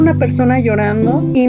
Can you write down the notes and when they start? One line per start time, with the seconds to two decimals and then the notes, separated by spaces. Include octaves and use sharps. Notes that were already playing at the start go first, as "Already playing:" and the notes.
Already playing: G2 D3 F3 B3
1.02 D3 F3 C4 E4